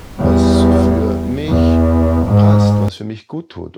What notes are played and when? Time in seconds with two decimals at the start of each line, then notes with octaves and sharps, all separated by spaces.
0.19 E2 G3
1.49 E2
2.27 G#2